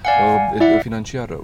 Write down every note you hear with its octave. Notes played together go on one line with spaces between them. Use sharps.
D5 F5 F#5 G#5
E4 D5 E5 F#5